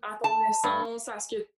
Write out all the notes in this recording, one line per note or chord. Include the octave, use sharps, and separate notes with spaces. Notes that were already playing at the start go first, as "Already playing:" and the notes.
A5
G2